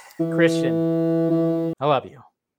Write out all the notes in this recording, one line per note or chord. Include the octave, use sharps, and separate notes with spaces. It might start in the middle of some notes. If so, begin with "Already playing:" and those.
E3
E3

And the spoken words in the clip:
Christian, I love you.